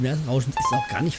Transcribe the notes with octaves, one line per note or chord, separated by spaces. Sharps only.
A5
C6
G#5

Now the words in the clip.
Meeresrauschen ist auch gar nicht